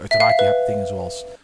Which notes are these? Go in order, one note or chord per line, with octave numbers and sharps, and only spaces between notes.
E5
F5
E5
B4